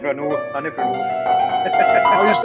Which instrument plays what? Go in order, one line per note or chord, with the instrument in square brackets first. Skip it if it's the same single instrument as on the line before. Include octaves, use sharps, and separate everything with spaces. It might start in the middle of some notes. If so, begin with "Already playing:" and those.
Already playing: [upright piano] C2 A#2 C#5
C#5
D5
B2 G3 B3 F#5
F5
E5
F#5
G5
F#5
F5
E5
F5
B5
C6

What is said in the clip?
från, O- han är från Orsa. ja, just